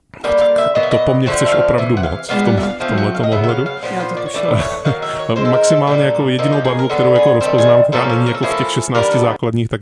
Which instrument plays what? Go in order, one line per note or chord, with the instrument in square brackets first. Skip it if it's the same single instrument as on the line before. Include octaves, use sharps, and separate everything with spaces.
[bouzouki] D3 G3 A#3
F5
E5
A#2 F#3 B3 D#5
E5
D#5
D3 F3 A3 C4 F#5
E5
F5
C3 E3
F#5
F5
A#2 G3 B3 D4 F5
F#5
E5
F5
F3 A3 C4 F5
F#5
F5
D#5
C#3 F#3 B3 E5
E5
F5
F5
A#2 F3 B3
C5
D5
C#5
A2 E3 A3 D5
C#5
D#3 F#3 A#3 F5
E5
C#5
D#3 G#3 C4 C5
A4
A#4
A4
A#2 G3 A#3 D4 A4
F3 A#3 D#4 A4
G4
G#4
A#4
D3 F#3 B3 A4
G#4
D#3 G3 C4 A4
G#4
A#2 F3 A#3 C#4 A4
A4
A#4
A4
F3 A#3 C#4 E4 G#4
A4
D#3 G3 B3 D4 A#4
A4